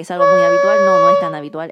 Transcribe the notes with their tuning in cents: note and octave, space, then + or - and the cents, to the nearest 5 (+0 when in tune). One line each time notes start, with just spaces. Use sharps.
C#5 +30